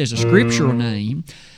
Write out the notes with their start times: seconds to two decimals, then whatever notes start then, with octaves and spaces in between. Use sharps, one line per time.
0.14 A#2